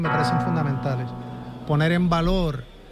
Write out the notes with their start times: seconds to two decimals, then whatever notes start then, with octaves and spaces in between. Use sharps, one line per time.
0.05 B2 F3 F#3 A#3 F#4 B4